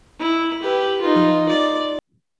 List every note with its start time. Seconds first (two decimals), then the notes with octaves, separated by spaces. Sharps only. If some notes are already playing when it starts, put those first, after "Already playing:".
0.20 E4
0.62 G4 B4
1.01 D#4 F4
1.49 D5